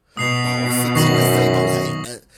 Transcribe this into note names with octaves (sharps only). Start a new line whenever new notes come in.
B2 D#6 C7 F7
F#2 D#3 C#6 A#6 F#7